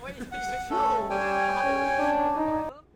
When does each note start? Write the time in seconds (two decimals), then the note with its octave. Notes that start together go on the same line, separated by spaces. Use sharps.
0.32 F#5
0.70 A3 C#4 A4
1.10 G3 C#5 G5 G#5
1.64 C#4
1.99 D4
2.36 D#4